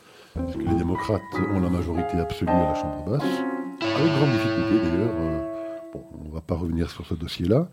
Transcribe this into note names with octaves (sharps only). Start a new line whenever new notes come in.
E2 A3 C4
D2 E4
F#2 A2 G#3 E4 G5
B5 A#6
G#2 F#3 C#4 D#6 B6
G#4 F5
D4 C5 D#5 G5 A5
F#3 C4 C#4 F4
E4 C#5